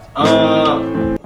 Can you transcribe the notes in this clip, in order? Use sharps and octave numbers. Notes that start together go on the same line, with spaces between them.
A2 E3 C4
A2 E3 C4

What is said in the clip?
eh,